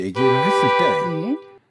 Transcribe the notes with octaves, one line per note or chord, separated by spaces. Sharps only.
G4 B4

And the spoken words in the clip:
얘기를 했을 때 네.